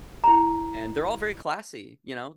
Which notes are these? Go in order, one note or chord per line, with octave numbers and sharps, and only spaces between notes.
E4 A#5